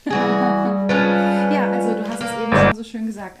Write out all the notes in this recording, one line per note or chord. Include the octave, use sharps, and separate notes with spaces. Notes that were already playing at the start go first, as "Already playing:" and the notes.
E3 G3 F#4 G#4
F3 G#3 C#4 B4
A#3
G1 G#2 D5